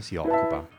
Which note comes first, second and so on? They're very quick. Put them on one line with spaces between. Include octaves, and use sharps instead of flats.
E4 B4 A5 E5